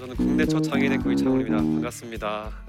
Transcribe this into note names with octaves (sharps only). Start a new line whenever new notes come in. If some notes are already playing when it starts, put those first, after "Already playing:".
B1
D#3
G1
C#2
C3
D#2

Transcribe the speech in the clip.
저는 국내 첫 장애인 앵커 이창훈입니다. 반갑습니다.